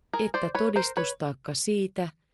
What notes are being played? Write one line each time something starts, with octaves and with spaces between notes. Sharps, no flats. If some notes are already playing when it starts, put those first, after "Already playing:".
G#4 A#4
C5 D5
B4 C#5
A#4 C5
B4 C#5